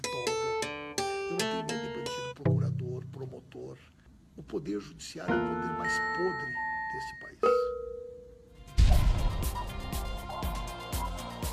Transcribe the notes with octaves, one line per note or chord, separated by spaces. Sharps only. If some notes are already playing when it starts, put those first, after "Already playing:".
B4
A4
D3
G4
A3
A#3
B4
G#2 C3 E3
E2 A#3 F4 A4 A#4 F#6
A#6
A5
A#4 B4